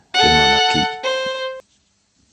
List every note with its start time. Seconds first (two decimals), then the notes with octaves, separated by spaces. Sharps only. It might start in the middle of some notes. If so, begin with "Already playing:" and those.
0.14 A4 F#5
1.04 C5